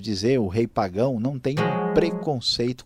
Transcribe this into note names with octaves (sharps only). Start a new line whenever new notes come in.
F3 F#3 G#3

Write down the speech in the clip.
dizer, o rei pagão não tem um preconceito